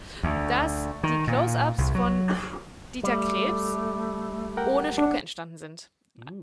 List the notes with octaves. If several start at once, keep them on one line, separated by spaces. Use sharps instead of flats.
D2
D#3
A#2
C2
F#3
G3 A3
A#4 F#5 G5
D4 F#5